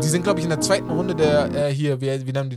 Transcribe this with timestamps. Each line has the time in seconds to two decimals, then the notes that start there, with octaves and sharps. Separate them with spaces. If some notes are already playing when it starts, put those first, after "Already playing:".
Already playing: B2 A#3 D#4 A#4
0.26 B2 A#3 D#4 A#4
0.57 B2 G#3 D#4
0.89 B2 G#3 D#4
1.20 F#1 F#2 F3 G#3 B3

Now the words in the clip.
Die sind, glaube ich, in der zweiten Runde der, äh, hier, wie, wie nennen die